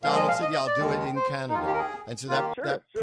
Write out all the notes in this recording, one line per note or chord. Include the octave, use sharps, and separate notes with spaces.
A#2 F3 G#3 F5
D#5
F5
D#5
D#5
D5
D#2 D#3 G#3
C5
D#4
D#2 D#3 A#3 F4
G4
A#4
G#4
D#3 A#3 F4
G4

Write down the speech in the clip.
Donald said, "Yeah, I'll do it in Canada," and so that Sure, that sure.